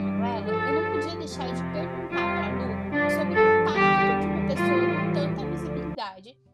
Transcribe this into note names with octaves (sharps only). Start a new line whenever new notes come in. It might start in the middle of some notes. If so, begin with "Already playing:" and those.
Already playing: G2 E3 G3
G2 F3 A4
F2 C3 F3
F2 C3 G3 F4
G2 F3 D4
A4
E2 D3 G3 G4
A2 E3 G3 F4
D2 D3 F3